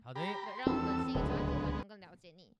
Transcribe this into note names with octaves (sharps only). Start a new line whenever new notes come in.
G4 A#5 B5
C6
E2 C4 A4 E6
D1 C#2 D3 G#3 B3